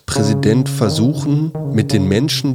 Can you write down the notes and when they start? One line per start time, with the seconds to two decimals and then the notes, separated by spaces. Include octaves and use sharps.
0.16 C#3
0.86 C#3
0.91 D#3
1.15 C#3
1.55 D#3
1.65 C#3
1.91 C#3
2.15 C3